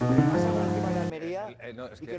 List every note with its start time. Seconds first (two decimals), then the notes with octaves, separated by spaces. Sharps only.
0.01 B2
0.09 C3
0.18 D3
0.25 D#3
0.34 G#2 F3
0.51 G#2
0.68 G#2
0.85 F3